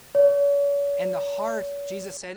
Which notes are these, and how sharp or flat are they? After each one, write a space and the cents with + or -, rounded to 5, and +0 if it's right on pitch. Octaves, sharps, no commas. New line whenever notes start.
C#5 +40